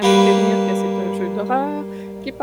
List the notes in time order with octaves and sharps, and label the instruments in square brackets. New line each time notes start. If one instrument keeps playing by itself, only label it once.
[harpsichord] G3 A#3 B4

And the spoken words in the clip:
à vous prévenir que c'est un jeu d'horreur qui peut